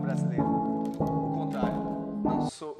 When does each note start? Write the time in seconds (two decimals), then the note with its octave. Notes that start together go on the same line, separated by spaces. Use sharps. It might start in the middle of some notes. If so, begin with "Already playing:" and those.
Already playing: D3 F3 A3 D4
0.38 E3 A3 C#4
1.00 D#3 G#3 C#4
1.62 E3 G#3 C#4
2.25 D#3 G#3 B3 D4